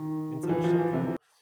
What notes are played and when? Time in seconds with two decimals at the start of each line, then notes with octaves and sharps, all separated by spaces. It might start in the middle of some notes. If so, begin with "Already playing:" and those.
Already playing: D#3
0.43 F3
0.49 E3
0.64 F3
0.78 E3
0.93 C3